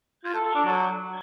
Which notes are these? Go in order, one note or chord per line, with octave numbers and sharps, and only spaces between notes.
F4
A4
A4
D4
F#3